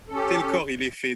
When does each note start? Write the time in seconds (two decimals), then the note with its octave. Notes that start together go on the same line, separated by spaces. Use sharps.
0.08 A4
0.12 C#4
0.15 G4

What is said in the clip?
Tu sais, le corps, il est fait